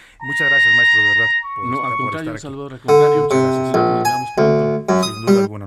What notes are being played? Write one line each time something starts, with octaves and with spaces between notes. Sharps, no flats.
A#5
C#6
D3
C3
A#1
G#5
D2
F#2
D#6
G3